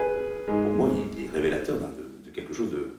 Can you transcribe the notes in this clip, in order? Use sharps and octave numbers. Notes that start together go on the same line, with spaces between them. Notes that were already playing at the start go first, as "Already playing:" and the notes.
Already playing: G#4 B4
G#2 G#3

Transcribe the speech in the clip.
pour moi, il, est révélateur de, quelque chose de.